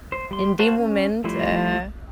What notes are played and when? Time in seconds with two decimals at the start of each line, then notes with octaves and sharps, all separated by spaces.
0.12 C5
0.31 G3 C6
0.59 F#4 C5 A5
0.78 C#4
1.24 F3 G3 A3 E4 C5